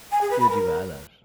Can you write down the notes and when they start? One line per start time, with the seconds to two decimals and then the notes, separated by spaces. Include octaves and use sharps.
0.12 G#5
0.21 G#4
0.31 B4
0.40 B5
0.50 A#4